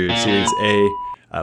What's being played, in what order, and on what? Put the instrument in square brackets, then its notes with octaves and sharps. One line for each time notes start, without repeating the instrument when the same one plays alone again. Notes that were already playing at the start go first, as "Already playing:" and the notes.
[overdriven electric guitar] A#2
A#2
[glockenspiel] B5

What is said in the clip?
your Series A, uh,